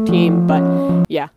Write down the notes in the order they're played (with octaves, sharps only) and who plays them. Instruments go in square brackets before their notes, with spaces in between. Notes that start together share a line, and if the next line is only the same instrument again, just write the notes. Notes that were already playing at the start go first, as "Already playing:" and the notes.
Already playing: [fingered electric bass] A3
F3
C#4
F3